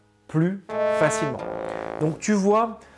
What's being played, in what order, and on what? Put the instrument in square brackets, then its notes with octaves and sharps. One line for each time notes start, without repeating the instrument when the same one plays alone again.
[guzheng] A#2 G#3 [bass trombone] A3
[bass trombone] A1 [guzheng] F3 G3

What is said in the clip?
plus facilement. Donc tu vois,